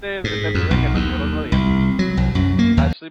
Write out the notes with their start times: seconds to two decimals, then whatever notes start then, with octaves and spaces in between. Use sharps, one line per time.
0.24 G#2
0.55 F2
0.71 B1
0.95 D#2
1.52 C2
1.99 F#3
2.17 C2
2.35 F#2
2.59 A#3
2.77 D#2